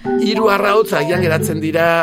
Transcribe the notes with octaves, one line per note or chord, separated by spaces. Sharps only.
A3 B3 G4 G5 F#6
E5 A5 B5 C6
G4
C5 E5 A#5
G2 D3 G#3 G#6 A#6
G#3 A3 F#4 A4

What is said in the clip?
hiru arrautz agian geratzen dira